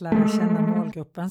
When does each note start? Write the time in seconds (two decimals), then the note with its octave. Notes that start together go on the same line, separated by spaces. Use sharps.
0.12 G#3 A3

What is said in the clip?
lära känna målgruppen.